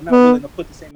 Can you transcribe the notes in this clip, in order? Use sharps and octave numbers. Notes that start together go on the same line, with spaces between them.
B3